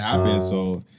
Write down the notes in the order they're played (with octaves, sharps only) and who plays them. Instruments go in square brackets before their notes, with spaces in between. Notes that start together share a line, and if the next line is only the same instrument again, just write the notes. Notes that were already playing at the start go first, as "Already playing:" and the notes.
[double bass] F#2